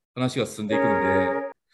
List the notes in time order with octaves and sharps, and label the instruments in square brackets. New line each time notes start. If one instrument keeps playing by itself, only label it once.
[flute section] C#4 G#4 A#4 C#5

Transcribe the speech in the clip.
話が進んでいくので、